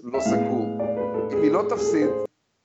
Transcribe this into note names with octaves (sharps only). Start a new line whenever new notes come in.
E5
A2 G#3 B3 F5
D5
B4
A4
G#4
G#4
A4
C5